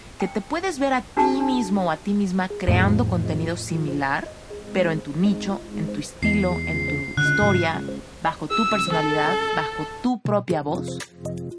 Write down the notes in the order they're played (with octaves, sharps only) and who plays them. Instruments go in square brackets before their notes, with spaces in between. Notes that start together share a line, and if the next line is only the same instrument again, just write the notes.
[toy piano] G5
D4 F#4 G#4 A5
D4
[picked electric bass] F2 A2
[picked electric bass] E2 [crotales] C7
[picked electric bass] D3 [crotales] F#6
[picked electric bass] G#2 C#3 F#3
[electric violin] E6
A4